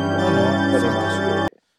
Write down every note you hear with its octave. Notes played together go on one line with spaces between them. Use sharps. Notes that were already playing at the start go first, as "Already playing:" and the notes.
Already playing: G2 E3 G3 C#4 G6
A6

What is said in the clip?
Però no, no, staremo a vedere.